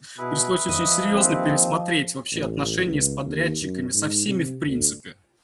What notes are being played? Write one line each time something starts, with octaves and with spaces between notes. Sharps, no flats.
B2 E4 G#4 B4
F3 D#5
D#2 C4
A1
C#2
D#2
F#2
G#2
C3
D2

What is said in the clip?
пришлось очень серьезно пересмотреть вообще отношения с подрядчиками, со всеми в принципе